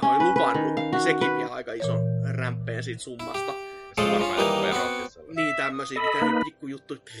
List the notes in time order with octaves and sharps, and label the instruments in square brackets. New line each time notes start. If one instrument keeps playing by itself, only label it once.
[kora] C#4
B4
B4
D#3
F5
F#4
B4
[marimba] A#2 E3 C#5
[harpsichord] E4
G4
C#3 F3 G#3 F4 A4 C5
F3 C#4 F4
D#2 E3 G3 A#3 D#4 A#4
B3 C4 F#4 F#5
[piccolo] E5
D#6
[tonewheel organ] A4 D#5 [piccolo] B5
[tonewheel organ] A#3 D#4 B4